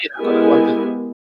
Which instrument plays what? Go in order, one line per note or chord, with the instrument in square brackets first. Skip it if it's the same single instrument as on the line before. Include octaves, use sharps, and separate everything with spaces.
[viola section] G#3 B3 E4 G4 A#4 G#5